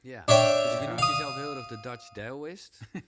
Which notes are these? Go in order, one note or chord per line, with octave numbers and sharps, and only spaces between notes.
D4 C#5 E5 G5
F5 D#6